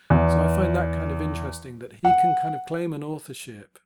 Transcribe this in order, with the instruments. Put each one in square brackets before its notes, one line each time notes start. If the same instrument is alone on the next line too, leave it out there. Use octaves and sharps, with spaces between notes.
[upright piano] E2
F#5